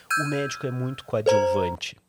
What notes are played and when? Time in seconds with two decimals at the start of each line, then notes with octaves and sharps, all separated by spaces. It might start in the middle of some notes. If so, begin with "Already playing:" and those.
0.10 E6 F6 G6 G#6 D#7
1.26 A4 C5 A#5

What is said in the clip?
o médico é muito coadjuvante.